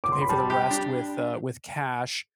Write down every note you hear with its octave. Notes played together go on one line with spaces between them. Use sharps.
D6
C6
B5
G3 A5
G4
D4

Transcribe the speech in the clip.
Could pay for the rest with uh, with cash.